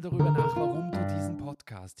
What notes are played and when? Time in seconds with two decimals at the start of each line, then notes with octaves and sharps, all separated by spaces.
0.12 C3
0.19 D3 A#4
0.38 C3 A#4
0.56 F4
0.74 F4
0.93 G2